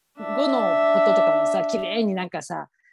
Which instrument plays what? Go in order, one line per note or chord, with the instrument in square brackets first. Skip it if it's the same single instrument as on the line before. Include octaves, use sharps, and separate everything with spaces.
[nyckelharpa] D4 E5